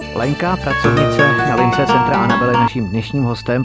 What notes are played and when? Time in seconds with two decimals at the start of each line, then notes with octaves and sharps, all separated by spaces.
0.70 C#5
0.84 A#2
0.97 D#5
1.19 C#5
1.39 F#4
1.57 F#3
1.72 F#5
1.89 A#3
2.14 G3
2.30 C#4
2.54 A#3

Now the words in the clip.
Lenka, pracovnice na lince centra Anabel je naším dnešním hostem.